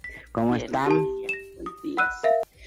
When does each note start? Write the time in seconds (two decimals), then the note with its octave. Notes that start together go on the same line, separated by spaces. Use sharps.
0.04 B6
0.86 G4 A5
1.29 A#6 E7
1.66 D#6
1.97 F#5 B5 E6 F#6 D#7
2.23 A#4 E5 F5